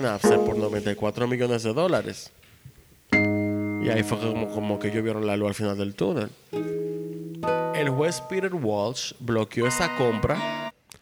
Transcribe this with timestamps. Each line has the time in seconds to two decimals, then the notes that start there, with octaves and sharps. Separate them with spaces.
0.24 G#3 A#3 F4
3.12 G#2 C7
6.53 E3 D#4 G#4
7.43 B3 F#4 B4 D#5 A5 D#6
9.62 B3 D#5 A#5 C6 F#6 C7
10.34 D3 A#3 C#4 E4 A#5 D6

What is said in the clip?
Napster por 94 millones de dólares. Y ahí fue como, como que ellos vieron la luz al final del túnel. El juez Peter Walsh bloqueó esa compra